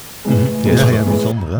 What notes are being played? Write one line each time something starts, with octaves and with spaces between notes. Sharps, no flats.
A2 E3 G#3
A2 E3 G#3
A2 E3 G#3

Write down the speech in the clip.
Heeft Ja, ja, bijzonder hè?